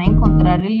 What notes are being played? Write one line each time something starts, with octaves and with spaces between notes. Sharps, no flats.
F#1 D#3
D#3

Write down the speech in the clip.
a encontrar el